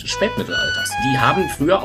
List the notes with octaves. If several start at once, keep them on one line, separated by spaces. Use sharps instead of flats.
B4
F#6
G#5